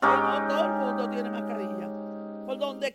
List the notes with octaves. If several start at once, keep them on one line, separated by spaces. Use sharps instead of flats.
G#2 C#4 D#4 G4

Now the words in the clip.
Eh, no, todo el mundo tiene mascarilla. Por donde